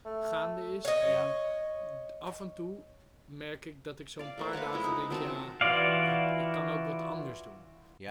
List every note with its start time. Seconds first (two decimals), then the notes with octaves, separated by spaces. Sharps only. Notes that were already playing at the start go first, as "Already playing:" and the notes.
0.05 A3
0.85 C#5 D#5
4.19 D5 F5
4.38 A3 A#4 C5
4.53 B4 C#5 F5 F#5
4.73 F3 G#3 E4
4.84 D#4
5.10 D#3 F#3 C4 A5
5.61 E3 F4 F#4 D5 F5